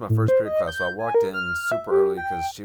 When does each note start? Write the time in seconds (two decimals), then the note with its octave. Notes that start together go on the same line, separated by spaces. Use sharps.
0.09 A2
0.28 C5
0.45 D#5
0.67 G6
0.99 G#5
1.15 A#4
1.34 F6
1.72 E5
1.91 G4
2.17 G5